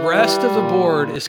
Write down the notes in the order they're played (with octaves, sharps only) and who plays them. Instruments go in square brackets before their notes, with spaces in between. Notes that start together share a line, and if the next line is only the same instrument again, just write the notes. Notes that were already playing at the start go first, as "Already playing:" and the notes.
Already playing: [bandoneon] E3
G3
A#2
A#2